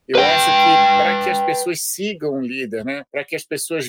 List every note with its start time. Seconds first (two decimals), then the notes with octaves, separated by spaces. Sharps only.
0.15 B4 G5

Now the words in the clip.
Eu acho que para que as pessoas sigam o líder, né, para que as pessoas